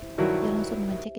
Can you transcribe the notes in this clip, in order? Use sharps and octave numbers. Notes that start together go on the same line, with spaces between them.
G2 D#3 F#3 E4 F#4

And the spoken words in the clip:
Ia langsung mengecek